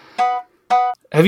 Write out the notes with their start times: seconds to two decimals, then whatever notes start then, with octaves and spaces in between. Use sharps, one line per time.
0.18 B4 F#5 B5 D#6
0.70 B4 F#5 B5 D#6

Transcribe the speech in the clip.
have